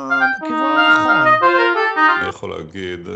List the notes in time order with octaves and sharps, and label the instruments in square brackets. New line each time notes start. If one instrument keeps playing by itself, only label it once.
[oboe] F5
G5
[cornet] D#4
[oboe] F5
F5
D#5
[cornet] F4 [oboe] C5
[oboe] C5
A#4
[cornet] G4 [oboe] A4
[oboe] D#4
F4